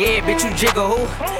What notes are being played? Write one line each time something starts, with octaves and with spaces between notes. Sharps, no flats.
E4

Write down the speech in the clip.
Yeah, bitch, you jiggle who?